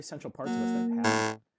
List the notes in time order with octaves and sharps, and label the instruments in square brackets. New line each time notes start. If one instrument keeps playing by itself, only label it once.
[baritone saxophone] F#3 [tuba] A#3
[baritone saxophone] A2